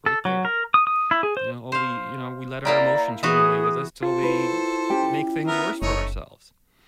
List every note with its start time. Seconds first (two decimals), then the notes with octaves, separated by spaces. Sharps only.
0.06 A4
0.25 F#3
0.45 A#4
0.74 D#6
0.87 D#6
1.11 E4
1.23 G#4
1.37 C5
1.72 C5 F5
2.65 A#3 E4 D5 G5 A#5
3.23 E3 B3 F#4 G#4 D#6
4.03 F4 A4 C5
4.23 E4 B4
4.90 C#4 G4 G5
5.47 B3 A#4 E5
5.82 F#1 A3 D#4 C#5